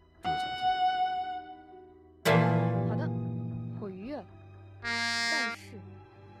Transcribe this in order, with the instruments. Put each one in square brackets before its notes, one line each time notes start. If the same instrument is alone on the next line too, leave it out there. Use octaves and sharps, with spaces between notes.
[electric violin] F#5
[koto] A#2 E3 F3 A#3
[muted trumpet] A#3